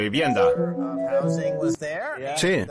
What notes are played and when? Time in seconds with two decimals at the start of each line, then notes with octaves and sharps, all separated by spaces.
0.22 F#5
0.36 B4
0.57 F3
0.76 C#4
0.95 E5
1.11 C#5
1.22 E3
1.42 C#5
1.61 E4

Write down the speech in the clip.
Vivienda. Sí.